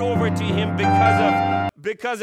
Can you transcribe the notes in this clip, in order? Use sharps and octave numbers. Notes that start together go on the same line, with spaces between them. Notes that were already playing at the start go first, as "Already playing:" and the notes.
Already playing: G2 F5
F2
F2
G2 G5
F5
G2
F5
F5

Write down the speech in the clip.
over to him because of because